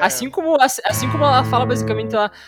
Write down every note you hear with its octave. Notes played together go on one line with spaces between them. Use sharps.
D#2 A2